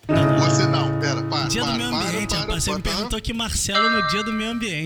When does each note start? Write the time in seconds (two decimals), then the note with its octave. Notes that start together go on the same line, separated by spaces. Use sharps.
0.09 A2 C#3 D#4
3.74 D#5 D6 E6 G6 C7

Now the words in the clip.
Não, não. Você não. não, pera, para. Dia para, do meio para, ambiente, para, rapaz. Você me para. perguntou que Marcelo no dia do meio ambiente.